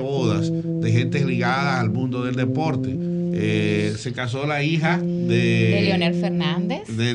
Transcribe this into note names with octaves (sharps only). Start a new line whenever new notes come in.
E3
E3
F3
F3
C3
C3
C3
F3
E3
F3